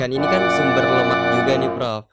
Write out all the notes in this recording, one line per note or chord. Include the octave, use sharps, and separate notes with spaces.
F#2 A#2 D5 F#5